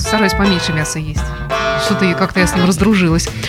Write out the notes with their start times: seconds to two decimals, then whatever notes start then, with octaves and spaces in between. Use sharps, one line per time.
0.04 A3 A4
0.44 B2 B4 C5
1.18 A#2
1.50 C3 A3 C4
2.35 B2 D4
2.52 F2 G#4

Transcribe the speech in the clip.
стараюсь поменьше мяса есть. Что-то как-то я с ним раздружилась.